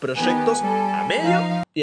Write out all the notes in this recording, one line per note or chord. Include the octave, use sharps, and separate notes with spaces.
D#3 B3 G4 G#5
G3 A4
F3 D#4 F5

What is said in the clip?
proyectos a medio y